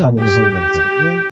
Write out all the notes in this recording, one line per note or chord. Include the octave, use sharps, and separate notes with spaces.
G4
G4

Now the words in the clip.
かアニメもしれないでファンからしたらすけどね。